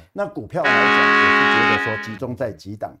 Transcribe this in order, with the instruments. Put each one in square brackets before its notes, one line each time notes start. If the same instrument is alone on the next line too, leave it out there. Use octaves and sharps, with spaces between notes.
[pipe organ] G#3 C#4 F#4